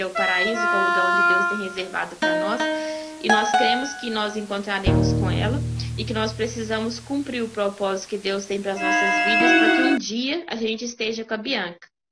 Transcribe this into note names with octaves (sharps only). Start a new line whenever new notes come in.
E5
F4
D#4
D#4
G#5
F#5
D#2 A#2 D#3
D#4 F5 B5 G#6 E7
D#4 E4 F#4 F#5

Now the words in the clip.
é o paraíso, que é o lugar onde Deus tem reservado para nós e nós cremos que nós encontraremos com ela e que nós precisamos cumprir o propósito que Deus tem para as nossas vidas para que um dia a gente esteja com a Bianca.